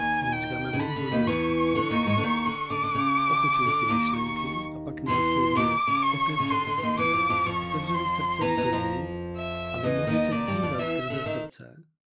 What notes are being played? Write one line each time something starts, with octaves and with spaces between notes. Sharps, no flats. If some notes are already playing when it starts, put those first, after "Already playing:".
Already playing: D#2 D#3 G#5
G5
C#3
D3 B5
D3
D#2 D#3
E2 E3 C#6
D3
D#2 D#3
G#2 G#3
D3
D#2 D#3
D3
D3 D6
D3
C#3
D3
D#2 D#3
C#6
E2 E3 C6
D#2 D#3 D6
C#3
C#6
C#3
D3 C6
D3
E3
D#2 D#3
E2 E3 D6
F2 F3
F2 F3
F2 F3 C#6
C6
E2 E3 A#5
E2 E3
F2 F3
E5
E2 E3 D#5
D#2 D#3
D#2 D#3 D5
G2 G3
F2 F3
E2 E3 E5
D3
D#3